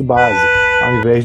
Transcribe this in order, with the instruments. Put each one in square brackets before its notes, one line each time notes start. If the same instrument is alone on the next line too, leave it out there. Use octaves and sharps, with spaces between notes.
[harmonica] B4 A5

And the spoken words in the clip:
base, ao invés